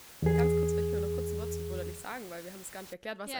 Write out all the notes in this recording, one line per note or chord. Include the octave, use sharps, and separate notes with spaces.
E2 G#4